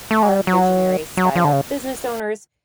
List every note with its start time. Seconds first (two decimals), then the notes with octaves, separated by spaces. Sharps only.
0.11 A3
0.23 G#3
0.29 G3
0.47 F#3
1.17 F#3
1.36 F3
1.44 D3
1.53 C#3